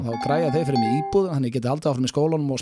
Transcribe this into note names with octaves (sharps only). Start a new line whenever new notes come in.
B3 G#5
G5
B3
B3 G5
G4
G5
G4